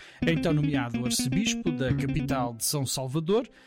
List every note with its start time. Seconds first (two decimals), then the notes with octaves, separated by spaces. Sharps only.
0.22 D2 D3 B3
0.36 C4
0.50 D4
0.63 C#4
0.74 C#4
0.94 A#3
1.05 A#3
1.19 B3
1.32 C4
1.47 A#3
1.67 B3
1.87 D2 C#3
1.98 B3
2.08 C4
2.19 B3
2.30 C4